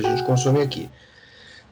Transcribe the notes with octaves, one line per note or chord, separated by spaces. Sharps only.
F#4 G#4 F#5 G5